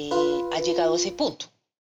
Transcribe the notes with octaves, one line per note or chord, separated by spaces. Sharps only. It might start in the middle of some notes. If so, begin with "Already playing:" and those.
F4 B4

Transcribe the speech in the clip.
ha llegado a ese punto?